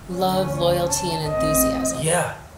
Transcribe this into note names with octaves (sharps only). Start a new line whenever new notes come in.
D2 D3 C#4
A5
A1 C4 D#5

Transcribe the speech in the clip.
love loyalty and enthusiasm Yeah,